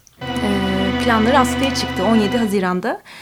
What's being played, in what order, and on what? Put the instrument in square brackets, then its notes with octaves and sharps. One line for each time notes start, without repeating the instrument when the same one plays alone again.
[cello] E2 B3 [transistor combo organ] C3 B4 F#5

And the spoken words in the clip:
e, planları askıya çıktı 17 Haziran'da.